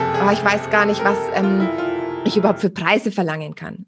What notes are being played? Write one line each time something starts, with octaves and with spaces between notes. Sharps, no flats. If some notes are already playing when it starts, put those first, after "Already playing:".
Already playing: F#1 F2 C3 G#4 A4
G#4
A4
A#4
A4
F4
E4
F4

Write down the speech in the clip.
oh, ich weiß gar nicht, was, ähm, ich überhaupt für Preise verlangen kann.